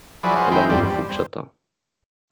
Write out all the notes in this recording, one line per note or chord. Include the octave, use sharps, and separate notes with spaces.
F3 F#3 E4 G#4 B4 D5
F4 F#4 G#4 C5
D#3 G#3 E4 G5 C6
E2 G2 F3 G3 C4
G3
C5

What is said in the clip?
det lär nog fortsätta.